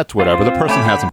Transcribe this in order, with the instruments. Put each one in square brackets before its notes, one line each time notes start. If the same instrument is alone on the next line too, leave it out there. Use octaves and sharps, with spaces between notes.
[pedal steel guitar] C4 F4
[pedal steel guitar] A3 C#4 G4 [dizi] B5
[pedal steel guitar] D3 F#5 G6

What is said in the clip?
it's whatever. The person hasn't